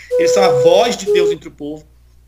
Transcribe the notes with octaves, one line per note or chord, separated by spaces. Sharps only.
B4
G#4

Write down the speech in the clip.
eles são a voz de Deus entre o povo.